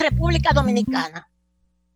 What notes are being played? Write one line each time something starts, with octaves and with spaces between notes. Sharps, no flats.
B1
C#2
C#2
G#3
C4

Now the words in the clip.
República Dominicana.